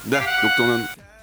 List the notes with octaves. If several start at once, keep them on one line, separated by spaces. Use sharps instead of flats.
F5
G4
F#5